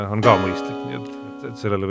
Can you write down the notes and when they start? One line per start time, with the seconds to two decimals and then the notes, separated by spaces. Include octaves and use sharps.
0.23 B3 C#4 G#4 D5 D#5